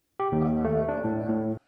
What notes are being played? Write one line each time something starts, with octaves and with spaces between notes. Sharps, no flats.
G4
D#2
A3
D4
A2
A2